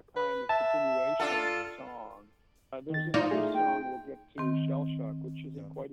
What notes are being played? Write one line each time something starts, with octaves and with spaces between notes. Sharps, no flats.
B4
E5 A5
D4 F4 A4
D#3 A6
D#4 F4 D5
A3 G#4
G5
D#3 C4